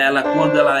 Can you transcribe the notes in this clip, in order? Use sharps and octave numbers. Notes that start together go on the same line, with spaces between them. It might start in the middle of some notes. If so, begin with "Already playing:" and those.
Already playing: C5
D4 C5
B4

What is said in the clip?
ela quando ela